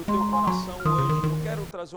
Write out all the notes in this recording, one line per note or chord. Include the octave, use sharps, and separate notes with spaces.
G#3 C6
A#5
G#5 C6
F#3 A#5 C#6
F6
D#3 C6 D#6
C#3
D#3
D#3